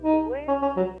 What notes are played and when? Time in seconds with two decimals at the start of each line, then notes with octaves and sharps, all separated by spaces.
0.03 D#4
0.48 C#4
0.62 C#4
0.76 F#3